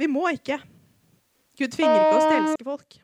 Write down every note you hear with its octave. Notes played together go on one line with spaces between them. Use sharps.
D#4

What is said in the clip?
Vi må ikke. Gud tvinger ikke oss til å elske folk.